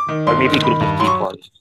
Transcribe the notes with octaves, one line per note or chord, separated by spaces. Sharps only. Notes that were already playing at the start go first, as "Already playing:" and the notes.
Already playing: D6
D#3
G1 C6
D#3
D#3 B5
G2
F#3 C6
C#6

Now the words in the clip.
Or maybe group of people.